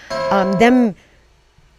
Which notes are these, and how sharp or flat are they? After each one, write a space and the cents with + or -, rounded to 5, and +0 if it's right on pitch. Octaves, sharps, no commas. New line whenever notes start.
E4 +0 C5 +30